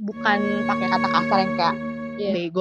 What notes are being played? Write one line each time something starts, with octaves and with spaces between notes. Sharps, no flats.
D#2 C#5